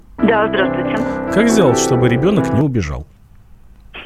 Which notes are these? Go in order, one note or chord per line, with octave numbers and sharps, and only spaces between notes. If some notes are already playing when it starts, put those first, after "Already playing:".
C2 E4
E4
C4
C3 E3 D4
D4
D4
C2 C4
E4
C3 E3 F#4
A4
G4
C2
C3 E3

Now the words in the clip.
Да, здравствуйте. Как сделать, чтобы ребенок не убежал?